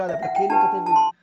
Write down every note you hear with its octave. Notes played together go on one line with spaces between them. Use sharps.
E5
F#5
G5
D4 G4 B4 A5
A5
C6